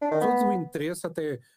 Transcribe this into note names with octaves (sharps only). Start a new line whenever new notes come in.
D4
D#3
B3